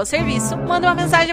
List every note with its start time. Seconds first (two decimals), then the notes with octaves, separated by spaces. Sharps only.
0.14 C#2 C3 A3
0.55 C#3
0.96 D#3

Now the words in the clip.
ou serviço, manda uma mensagem